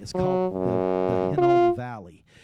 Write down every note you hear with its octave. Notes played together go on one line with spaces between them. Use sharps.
F#3
F#2
F4